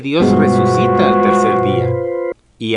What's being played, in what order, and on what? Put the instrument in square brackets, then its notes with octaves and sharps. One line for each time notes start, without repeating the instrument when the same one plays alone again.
[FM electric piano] G2 B2 G#3 [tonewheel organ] F4 B4 C5 [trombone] F#4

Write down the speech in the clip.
Dios resucita al tercer día, y